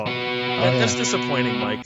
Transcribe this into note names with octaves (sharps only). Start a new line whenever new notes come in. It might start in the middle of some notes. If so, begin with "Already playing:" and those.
B3 F#4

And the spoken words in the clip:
oh that- yeah, that's disappointing, Mike.